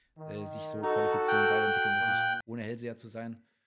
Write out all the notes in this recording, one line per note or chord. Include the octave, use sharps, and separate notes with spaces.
D#3
D#4 F#4 A4
G5 F#6
A#2